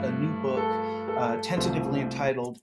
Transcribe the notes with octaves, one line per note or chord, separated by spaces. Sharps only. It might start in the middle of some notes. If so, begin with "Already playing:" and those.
Already playing: G2 F3 A3
A4
A4
C2 C3 F3 A3 C5